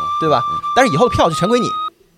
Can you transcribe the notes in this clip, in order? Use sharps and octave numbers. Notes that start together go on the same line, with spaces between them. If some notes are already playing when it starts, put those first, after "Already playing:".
Already playing: D6
D6
D#6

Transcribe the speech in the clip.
对吧？但是以后的票就全归你，